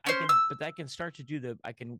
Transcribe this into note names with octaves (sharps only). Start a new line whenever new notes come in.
C#4 C5
E6